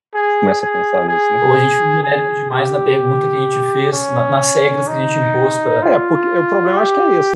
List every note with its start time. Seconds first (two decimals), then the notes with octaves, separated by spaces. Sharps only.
0.14 G#4
0.61 G#4
1.09 G#4
2.03 G#4
2.50 G4
3.92 C#4
4.87 D#4
5.82 F4
6.77 G4